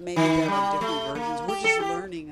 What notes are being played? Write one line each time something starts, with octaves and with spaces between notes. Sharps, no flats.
D#3
G3
A3
A#3
G4
A4
G4